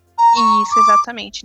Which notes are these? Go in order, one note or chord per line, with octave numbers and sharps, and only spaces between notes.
A#5
C#6
D6